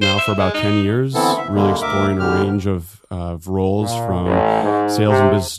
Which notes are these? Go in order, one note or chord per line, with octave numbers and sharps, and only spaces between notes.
C5
E5
G#3
D#4
D3 E3 B3 C4 E4 A4
E5
B2 D3 G3 G#3 A#3
D2 A#4 E5 D6
G#2 B2 D3 G4 F6
A#2
A1
G#2
C3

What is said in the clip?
now for about 10 years, really exploring a range of, of roles from sales and business